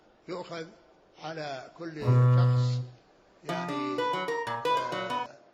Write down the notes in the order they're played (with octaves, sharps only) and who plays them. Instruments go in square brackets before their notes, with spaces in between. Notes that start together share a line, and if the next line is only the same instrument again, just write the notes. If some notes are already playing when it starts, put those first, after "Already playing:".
[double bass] B2
[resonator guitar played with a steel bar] F3
D4
B4
F#3
A#4
A#2
B4
C5
F#3
B3